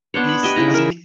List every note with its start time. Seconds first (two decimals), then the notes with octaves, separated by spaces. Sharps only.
0.14 B3 D4 C5 C#5
0.29 B5
0.43 G4 D#5 E5
0.56 C#3 D#4 E4 A#5
0.74 A#4 E5